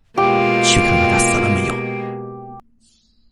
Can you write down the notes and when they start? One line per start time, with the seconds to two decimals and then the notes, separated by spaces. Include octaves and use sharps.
0.18 B2 G#3 A#3 F4 G4 D7